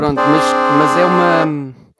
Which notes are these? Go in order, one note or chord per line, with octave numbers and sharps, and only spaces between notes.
C4 D4 G#4 C5 D5